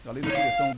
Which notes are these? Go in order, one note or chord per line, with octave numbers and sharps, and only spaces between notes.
D#4
C#5
F5